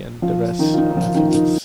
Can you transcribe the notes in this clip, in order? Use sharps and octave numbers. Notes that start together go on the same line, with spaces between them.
F3 F4
D#3 D#4
F4
D#3 D#4
D#4
F3 F4
F4
D#3 D#4
F4
D#3 D#4